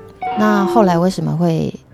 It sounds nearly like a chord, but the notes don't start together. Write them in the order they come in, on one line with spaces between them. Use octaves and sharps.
F#5 A#4 A#5 F4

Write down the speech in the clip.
那后来为什么会